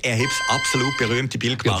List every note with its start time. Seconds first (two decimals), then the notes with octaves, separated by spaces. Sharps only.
0.20 C6 G6